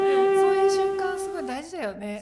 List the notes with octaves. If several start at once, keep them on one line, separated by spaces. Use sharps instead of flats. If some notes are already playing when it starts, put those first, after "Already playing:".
Already playing: G4